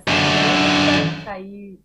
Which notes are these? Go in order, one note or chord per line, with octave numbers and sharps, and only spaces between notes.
F#2 D3